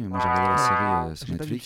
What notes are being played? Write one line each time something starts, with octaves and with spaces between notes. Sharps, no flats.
B2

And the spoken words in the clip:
Moi, j'ai regardé la Voilà. série euh, sur J'ai pas vu le Netflix.